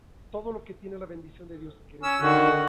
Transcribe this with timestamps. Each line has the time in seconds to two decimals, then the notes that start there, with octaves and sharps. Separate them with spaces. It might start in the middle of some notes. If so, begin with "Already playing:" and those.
2.03 C#4 E6
2.21 D3 D#3 F#4